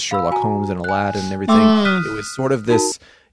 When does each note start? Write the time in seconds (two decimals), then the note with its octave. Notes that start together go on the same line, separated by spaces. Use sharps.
0.11 F5 B5 E6
0.31 F#4 G#5 A#5
0.84 G#5 F#6
1.48 E5 G5 C6 D6 E6
1.85 D#6 F6 F#6 B6 D#7
2.69 D#4 F#4 A#4 A5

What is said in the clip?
Sherlock Holmes and Aladdin and everything, mm. it was sort of this